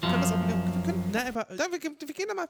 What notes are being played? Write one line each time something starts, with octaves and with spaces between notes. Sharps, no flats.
F#2 F3